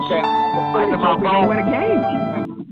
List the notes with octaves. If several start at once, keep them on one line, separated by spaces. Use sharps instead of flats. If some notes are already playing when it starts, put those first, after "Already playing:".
Already playing: D3 B5
A3
A5
D3 G5
A3
A2 E5
G5
E5
G5
G3 E5
G5
E5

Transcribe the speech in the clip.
Okay, I'm starting to feel it in my bones. win a game.